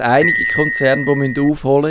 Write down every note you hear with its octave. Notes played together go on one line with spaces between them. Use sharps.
A#6 B6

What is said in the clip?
einige Konzerne, die müssen aufholen